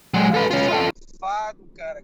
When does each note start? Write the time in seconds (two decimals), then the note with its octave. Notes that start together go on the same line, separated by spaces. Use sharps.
0.14 F#3 G#3
0.34 A4 B4
0.51 C#4 F4
0.68 F4 A4